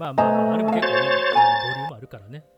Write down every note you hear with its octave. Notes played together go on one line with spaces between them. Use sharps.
A3 B4 C5 D#5 G#5 A#5
F5 A5
F#4 C5 C#5 A6
C#5 G#5 A#5 A6